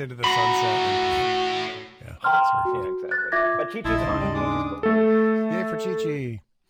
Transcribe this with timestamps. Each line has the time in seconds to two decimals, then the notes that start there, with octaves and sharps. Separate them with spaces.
0.24 A2 F#4 A#5 B5
2.24 G5 A#5 C6 F6
2.65 F#4
3.11 F#6 A6
3.32 F4 E5 D6 G#6 A#6
3.85 A#1 E4 D#5 A5 C6
4.06 D#2 G#2 C#3 D#4
4.19 G3
4.34 G#3 D4 D6 D#6
4.83 A3 A4